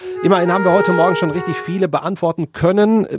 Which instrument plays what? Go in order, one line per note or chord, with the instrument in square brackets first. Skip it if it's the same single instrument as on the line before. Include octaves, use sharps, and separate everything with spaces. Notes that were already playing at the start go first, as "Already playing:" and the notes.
Already playing: [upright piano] F#4
[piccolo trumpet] G#4
A#4
[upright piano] G#4
[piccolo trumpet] F#4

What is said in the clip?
Immerhin haben wir heute Morgen schon richtig viele beantworten können.